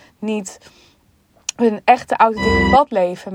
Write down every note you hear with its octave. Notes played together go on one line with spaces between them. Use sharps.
C2 F2 B5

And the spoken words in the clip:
niet hun echte authentieke pad leven.